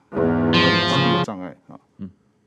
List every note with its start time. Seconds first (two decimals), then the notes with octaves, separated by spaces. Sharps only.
0.12 E2 G#2
0.54 F3
0.90 C#3